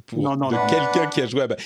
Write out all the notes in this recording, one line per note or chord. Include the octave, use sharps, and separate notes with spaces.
D4 B4 F#5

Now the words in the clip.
pour de quelqu'un qui a joué à.